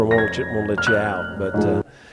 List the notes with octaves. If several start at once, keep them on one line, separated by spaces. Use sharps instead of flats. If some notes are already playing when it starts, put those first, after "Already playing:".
Already playing: F1 F2 F3
A#6
G#6
F6
F#6
G#2 F3 G#3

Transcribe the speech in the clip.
and won't, won't let you out. But, uh,